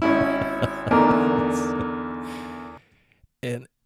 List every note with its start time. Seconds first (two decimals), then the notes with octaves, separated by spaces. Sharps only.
0.02 G#1 C#4 E4
0.91 E2 D3 D#4 A#4